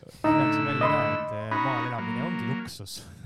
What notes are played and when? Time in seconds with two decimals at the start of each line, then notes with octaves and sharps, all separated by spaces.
0.24 A2 D3 D#4 A#5 E6
0.81 D#5 B5 C6
1.51 C#4 D#4 F#4 B5
1.98 F#3 A#3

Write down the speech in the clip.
tehakse nalja ka, et eh, maal elamine ongi luksus,